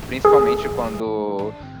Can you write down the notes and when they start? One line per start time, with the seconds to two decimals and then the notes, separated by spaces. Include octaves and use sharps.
0.25 G#4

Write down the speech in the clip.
principalmente quando